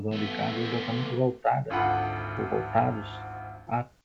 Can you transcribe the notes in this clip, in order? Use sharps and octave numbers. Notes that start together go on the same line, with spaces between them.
A3 B3
G#1 D2 F4 A4 F#5 B5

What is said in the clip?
dona de casa, já está muito voltada, ou voltados a,